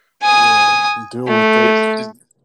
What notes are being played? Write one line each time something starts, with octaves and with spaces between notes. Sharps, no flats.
G#5 D#6
A3